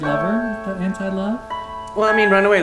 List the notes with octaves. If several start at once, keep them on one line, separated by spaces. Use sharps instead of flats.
A3 C#5 G5 C#6
B5
G#5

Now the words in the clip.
Lover? Is that anti love? well, I mean, Runaway